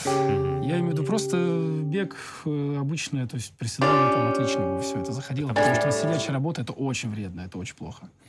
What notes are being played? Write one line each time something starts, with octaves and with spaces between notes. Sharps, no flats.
C#3 C#4 G4
C#4 D4 F4 G4
A2 D3 G3 D4 G#5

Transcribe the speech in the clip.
Угу. Я имею в виду просто бег э, обычное, то есть приседания там отлично бы все это заходило, потому, потому что, на сидячей работе это очень вредно, это очень плохо.